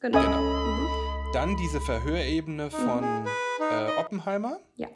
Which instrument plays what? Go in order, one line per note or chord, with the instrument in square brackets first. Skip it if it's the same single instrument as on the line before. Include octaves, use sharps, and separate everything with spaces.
[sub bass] C#2 [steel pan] C#4 G#5 D#6 [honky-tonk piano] A4 D#5 E6 [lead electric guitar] B5
[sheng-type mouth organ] D#4
G#4
B4
D#4
D#5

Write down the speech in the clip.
Genau. Genau. Mhm. Dann diese Verhörebene von mhm äh, Oppenheimer, ja.